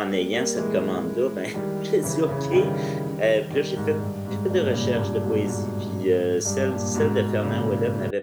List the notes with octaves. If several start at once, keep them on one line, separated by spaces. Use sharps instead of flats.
G3 A#3
G3 A#3
E3 G#3
D#3 G3
C#3 E3
C#3 E3
D#3 G3
D#3 G3
G#2
G2
G#2
G2 A#2
A#2 C#3
G#2
G2 A#2
G#2 B2
G#2
G2
G2 A#2
G#2 B2
A#2 C#3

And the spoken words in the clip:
en ayant cette commande-là, ben, j'ai dit OK. Euh, puis là, j'ai fait, j'ai fait des recherches de poésie, puis celle, celle de Fernand Ouellet m'avait